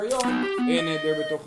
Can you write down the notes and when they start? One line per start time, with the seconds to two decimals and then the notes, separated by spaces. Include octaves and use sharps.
0.25 B3 D#4
0.43 G4
0.59 B3
0.78 D#5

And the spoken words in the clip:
היום. אין נדר בתוך